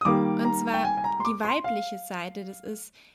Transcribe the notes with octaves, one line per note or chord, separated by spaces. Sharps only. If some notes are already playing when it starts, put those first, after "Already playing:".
D#6
D#3 G3 A#3 D6
A#5
G5
G#5
G#5
A#5
C6
D6
C6
F5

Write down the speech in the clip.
Und zwar die weibliche Seite, das ist